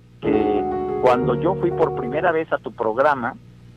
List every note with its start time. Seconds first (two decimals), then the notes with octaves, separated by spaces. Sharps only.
0.23 D2 D3 G#3 D4 G#4
0.33 F#4
0.40 G#4
0.56 F#4
0.71 F#4
0.88 G#4
1.05 A#4
1.21 D2 D3 F#3 A#3
1.71 F#4
1.94 G#4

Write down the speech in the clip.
que cuando yo fui por primera vez a tu programa